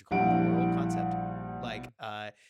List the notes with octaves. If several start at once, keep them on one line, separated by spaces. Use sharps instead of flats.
A#1 G3 E4 F#5 D7